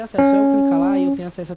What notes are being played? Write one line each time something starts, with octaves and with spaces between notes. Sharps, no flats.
C#4